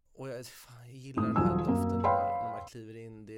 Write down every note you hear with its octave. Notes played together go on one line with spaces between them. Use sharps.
G#1 A2 D#6
D#1 F3 F#3 G#5 E6
F#2 A#3
B4 C#5 F5 G5 B5 C6